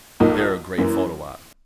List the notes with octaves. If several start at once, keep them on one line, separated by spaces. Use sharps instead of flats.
B1 A#2 A#3 D#4
F#2 E3 A#3 E4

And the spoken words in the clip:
they're a great photo op,